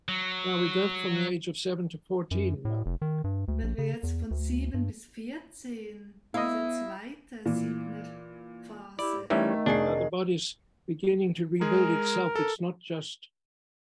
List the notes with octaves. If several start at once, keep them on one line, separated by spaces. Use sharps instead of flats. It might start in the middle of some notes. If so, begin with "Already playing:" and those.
F#3
F#2
A2
F1
D#3
G2
D2
A#1
C#3
E2
D2
G2
B3 E4 D#5 F5
A#2 E3
E4 G4 D5
D#3 E3 G3 A3 C#4 E5
F1 D4 G#4 C7
G#3 G#4 A#4
A4